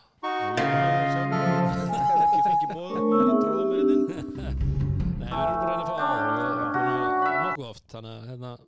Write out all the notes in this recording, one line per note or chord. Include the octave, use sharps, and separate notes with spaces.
D#4 F#4 C#6
C#3 F4 D#5 F5
F3 A4 E5 F6
G#5
A3 D4 A#4 C5 C#5 C#6
B3 C4 C#6 E6
D#4 G#4 E5
G4
C4 D4 D#4 G4
C2
F1 C#3
F#2 C#4
D3 F3
E3 A3
C#4 D4 G5
F#4
E5 B5